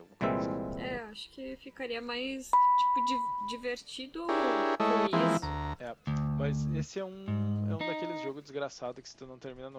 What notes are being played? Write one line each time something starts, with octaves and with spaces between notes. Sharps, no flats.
C2 A#2 E3 G#3 C4 E5
B5
D4 E4 G4 G#4 A#4 C#5
G#3 A3 E4 A4 C#5 D#5
E3 F3 G#3 A#3 C4 E4
D2 A#5
D2
G#2
D#4